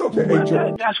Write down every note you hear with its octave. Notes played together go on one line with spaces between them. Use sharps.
A3
D#3
G3
G4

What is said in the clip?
okay. Hey, George. that's